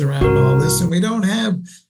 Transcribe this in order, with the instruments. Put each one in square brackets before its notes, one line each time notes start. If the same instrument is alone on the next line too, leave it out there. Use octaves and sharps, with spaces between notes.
[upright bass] C2 G#2 [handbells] F#4 A#4